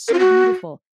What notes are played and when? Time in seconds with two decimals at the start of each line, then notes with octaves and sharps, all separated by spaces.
0.08 A#4
0.14 F4
0.19 F#4